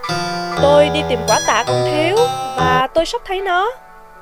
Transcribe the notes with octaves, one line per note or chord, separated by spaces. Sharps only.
F3
E2
G#5
B2
C4
E2